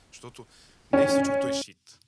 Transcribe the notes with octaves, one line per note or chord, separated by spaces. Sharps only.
C#4